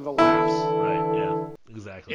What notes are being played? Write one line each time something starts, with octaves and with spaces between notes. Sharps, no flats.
D3 E3 E4 A4